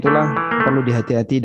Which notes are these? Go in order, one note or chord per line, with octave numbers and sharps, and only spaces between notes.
E3 A3
E3
A#3
A3